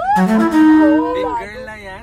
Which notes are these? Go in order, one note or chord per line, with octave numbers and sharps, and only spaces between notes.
F#3
A3
E4
D#4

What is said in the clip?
Ang ina, oo. Big girl na yan.